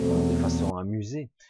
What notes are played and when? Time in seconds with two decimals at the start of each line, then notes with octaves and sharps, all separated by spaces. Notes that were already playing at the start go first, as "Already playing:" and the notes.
Already playing: E2 B2 F#3 A3 C4
0.10 E2